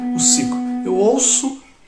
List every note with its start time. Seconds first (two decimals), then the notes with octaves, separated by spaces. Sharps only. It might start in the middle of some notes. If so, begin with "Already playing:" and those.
Already playing: B3